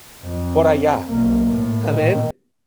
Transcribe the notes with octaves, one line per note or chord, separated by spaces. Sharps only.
F2
B1 A#3
A2
A#2 D#3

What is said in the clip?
por allá. Amén.